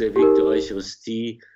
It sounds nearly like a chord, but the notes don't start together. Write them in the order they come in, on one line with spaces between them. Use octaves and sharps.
G4 D#4 A#4